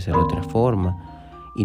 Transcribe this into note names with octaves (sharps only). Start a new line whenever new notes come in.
D2 D#3 B3 A#4 B5 C6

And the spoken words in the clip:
ser de otra forma. Y